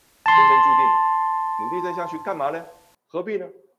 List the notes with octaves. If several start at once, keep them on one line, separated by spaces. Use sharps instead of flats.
A5 C6